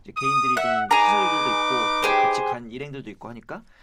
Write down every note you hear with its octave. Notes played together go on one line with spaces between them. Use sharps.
D#6
E5 F#5
D#4 G#4 B4 A#5 D6
G4 G#4 C5